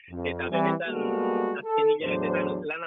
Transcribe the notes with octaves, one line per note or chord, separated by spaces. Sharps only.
F2
E3 G3 C4
G3 G#3 A#3 B3 F#4 A4
A4
E2 A2 F#3 D4 C5